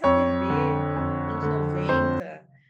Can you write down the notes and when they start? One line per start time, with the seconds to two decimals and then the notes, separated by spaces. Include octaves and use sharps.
0.04 F2 C#5
0.50 D3
0.96 F2
1.43 D3
1.89 F2 C5